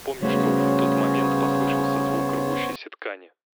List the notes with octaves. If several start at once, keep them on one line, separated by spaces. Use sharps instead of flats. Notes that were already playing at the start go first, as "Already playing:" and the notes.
C#3 G3 A3 B3 F#4 C5 C#5